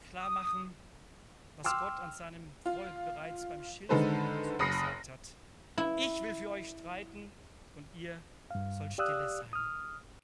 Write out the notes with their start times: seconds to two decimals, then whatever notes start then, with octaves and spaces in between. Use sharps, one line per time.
0.20 D#6
1.64 G5 C6 D6 E6 F6
2.66 F4
3.89 D3 D#3 G#3 A4 B4 C5
4.59 F#1 B5 D#6 A#6 C7 C#7
5.78 E4
8.51 G2 F5
8.98 G4 D5 F5 D#6 E6 F#6
9.53 D#6 F6